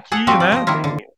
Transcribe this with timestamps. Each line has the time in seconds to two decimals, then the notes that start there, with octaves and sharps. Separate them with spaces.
0.12 G#4 A4 F#5
0.27 F3 G3 C4 F#4 G4
0.40 D5
0.52 F3 D#5
0.67 D#3 A#3 E4 F4
0.84 D3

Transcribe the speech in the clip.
que, né? Sim.